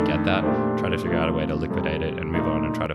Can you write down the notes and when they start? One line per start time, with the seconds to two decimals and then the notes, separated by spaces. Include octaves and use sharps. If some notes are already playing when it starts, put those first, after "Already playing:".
Already playing: F2 D#3 A3 D4 A4
0.43 A#2 A3 D4 G4 C5
1.06 C3 F3 A3
1.70 F2 C3 G3
2.33 A#2 A3 D#4 A4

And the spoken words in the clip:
get that. Try to figure out a way to liquidate it and move on and try to